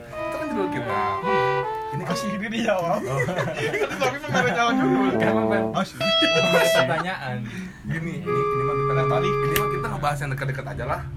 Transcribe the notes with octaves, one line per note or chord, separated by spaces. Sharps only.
E4 D#5
D4
G4 C6
G4 B4
A4
C#5
C4
A2
E5
G#4 D6